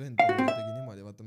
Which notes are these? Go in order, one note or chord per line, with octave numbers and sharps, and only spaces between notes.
F5
F#4
C4
E5